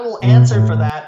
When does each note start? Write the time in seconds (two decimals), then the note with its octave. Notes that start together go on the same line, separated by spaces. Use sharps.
0.22 B2
0.50 A2